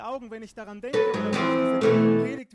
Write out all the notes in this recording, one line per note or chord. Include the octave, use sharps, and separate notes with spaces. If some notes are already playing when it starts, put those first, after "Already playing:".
F#3 A4 B4
G#2 F#3
E3 F3 C4
B2 E3 A3